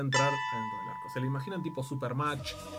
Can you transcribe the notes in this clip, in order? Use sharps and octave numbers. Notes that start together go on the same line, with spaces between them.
A5 B5 A6